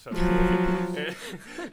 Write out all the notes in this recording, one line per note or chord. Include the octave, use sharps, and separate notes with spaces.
F3 F#3